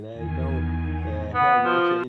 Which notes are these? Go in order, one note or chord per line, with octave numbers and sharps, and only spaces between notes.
E2 D#3 G#5
B3
F3 C6 F6 A6